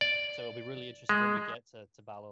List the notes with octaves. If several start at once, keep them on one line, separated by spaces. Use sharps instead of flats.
D5
G#3